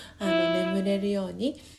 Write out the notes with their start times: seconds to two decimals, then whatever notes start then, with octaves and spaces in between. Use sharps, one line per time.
0.23 E4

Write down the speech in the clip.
あの、眠れるように